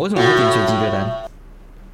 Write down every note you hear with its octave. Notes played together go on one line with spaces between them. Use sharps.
A2 F4 F#4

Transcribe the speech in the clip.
为什么你会点随机歌单？